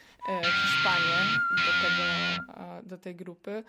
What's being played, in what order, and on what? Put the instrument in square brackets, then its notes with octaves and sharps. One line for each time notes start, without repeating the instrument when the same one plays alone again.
[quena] B5
[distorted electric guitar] F#2 G3 [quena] F6
[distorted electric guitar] C3 D#3
F2 F3